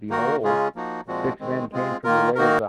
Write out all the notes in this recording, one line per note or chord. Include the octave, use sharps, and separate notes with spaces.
D#3 A#3 D#4 F#4 A#4
C#3 G#3 C#4 F4 G#4
F3 A#3 D#4 F#4
A#2 F3 G#3 C4 F#4
D#3 G#3 C4
G#3 C4 F4 G#4
D#3 A#3 F4 A#4
D#3 A#3 D#4 F#4 A#4